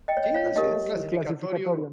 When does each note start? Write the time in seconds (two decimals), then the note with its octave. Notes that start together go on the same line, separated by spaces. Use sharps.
0.08 D#5 G5
0.17 C#5
0.24 D#5
0.34 C#5 F5
0.46 C#5
0.56 D#4 G4 A#4 D#5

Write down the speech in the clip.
Sí, es un clasificatorio.